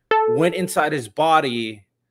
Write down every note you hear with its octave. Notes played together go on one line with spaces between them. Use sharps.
A4